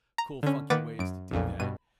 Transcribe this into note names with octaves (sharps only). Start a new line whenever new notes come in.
A#5
D3 C#4
D#3 A#3 B4 F#5 D6 A6
F#2 D7
B1 F2 A#2
G2 B2 D#7